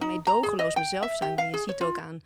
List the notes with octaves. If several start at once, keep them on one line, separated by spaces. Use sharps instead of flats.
D#4
A#5
G#4
D#5
G5
E5
G4
F5
G#4
C#5
F4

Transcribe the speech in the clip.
meedogenloos mezelf zijn. Maar je ziet ook aan